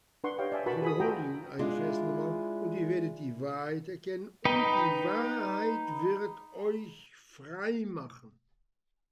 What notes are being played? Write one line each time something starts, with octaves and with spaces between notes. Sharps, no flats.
D4 B4 F#5 C6 C#6
G4 C#5 D#5 F5 G5
D5 E5 G#5 A5
F#4 A#4 B4 A5 B5 C#6
G#4 B5 D#6
F4 F#4 A4 G5 A#5
G#3 D4 E4 F4
D#4 B4 D#5 G5